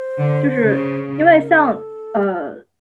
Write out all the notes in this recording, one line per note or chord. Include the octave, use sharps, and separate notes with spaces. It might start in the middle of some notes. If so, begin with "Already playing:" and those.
Already playing: C5
D3
C#3
A#4
A4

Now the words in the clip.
就是因为像呃，